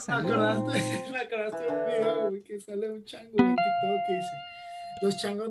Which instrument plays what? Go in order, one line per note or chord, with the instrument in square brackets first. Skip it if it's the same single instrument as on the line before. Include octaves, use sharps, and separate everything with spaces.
[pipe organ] A#2 D#4 [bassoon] C4
[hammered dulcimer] E3
D3 E3
E4
[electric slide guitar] B3
F5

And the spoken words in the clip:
salió. Me acordaste, me acordaste un video, güey, que sale un chango en TikTok que dice, los changos